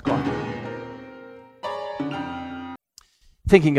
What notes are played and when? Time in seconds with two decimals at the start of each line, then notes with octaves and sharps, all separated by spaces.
0.06 D2 G2 B2 D3 D#3
0.25 D#2 A#2 G#3 B3
0.63 C4 A#4
1.63 G#4 C#5 D5 A#5 B5
2.00 D3
2.11 F2 G5 F6 F7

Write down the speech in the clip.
coffin. thinking